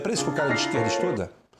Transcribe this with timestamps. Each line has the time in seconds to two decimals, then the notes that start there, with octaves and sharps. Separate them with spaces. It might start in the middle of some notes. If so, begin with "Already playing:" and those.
0.15 C#3 D4 F4 G#4
0.36 A#5 F6 F#6 A6
0.49 D4 E4 F4 F6 A#6 C7
0.74 F4 A4 A#4 C5 C#5
0.98 A#3 B4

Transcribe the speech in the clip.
para isso que o cara de esquerda estuda?